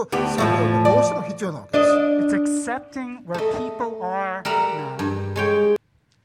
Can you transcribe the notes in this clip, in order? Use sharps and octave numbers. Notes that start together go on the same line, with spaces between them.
D2 B3 G4
E2 A2 F3
D5
D4 D5 D#5
A3 D#5
G3 A#4 E5 F#5 A#5
G2
G#3 C#5 G5